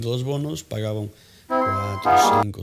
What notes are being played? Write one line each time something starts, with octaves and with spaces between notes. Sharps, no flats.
C4 E4
C6
B3 D#4 F4 G#4
G3 A#3 G#4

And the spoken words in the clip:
los bonos pagaban 4, 5,